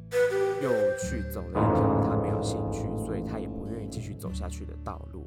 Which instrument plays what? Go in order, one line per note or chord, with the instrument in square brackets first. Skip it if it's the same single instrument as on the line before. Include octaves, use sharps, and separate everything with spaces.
[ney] B4
G4
C5
[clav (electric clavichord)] A1 F2 G#2 C#3 B3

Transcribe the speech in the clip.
又去走了一条他没有兴趣，所以他也不愿意继续走下去的道路。